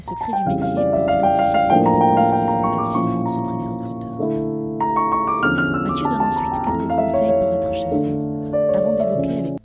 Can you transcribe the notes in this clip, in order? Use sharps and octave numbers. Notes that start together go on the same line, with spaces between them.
A#5
A5
G5
F2 C#3 E3 G3 C#4 F5
F5
D5
E5
F5
G5
F5
F5
A2 F3 A#3 D4 G5
A#5
G5
F5
G5
A#5
C#6
D6
A#2 F3 C#4 E4 C#6
A#5
D3 A3 E4
A#5
C#6
C#6
D6
E2 D3 F3 C#4 F6
F6
E6
D6
A5
A5
A#5
G5
F2 E3 A3 A#5
F5
E5
C#5
C#5
D3 A3 D4
D5
C#5
D5
E5
C#3 F3 C#4